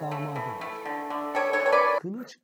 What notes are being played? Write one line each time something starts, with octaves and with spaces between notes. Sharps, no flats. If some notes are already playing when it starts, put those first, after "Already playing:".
Already playing: C#3
A3
E3
A3
D3
D3
G3 A4 C#5
A4 C#5
E3
C#5
B4 D5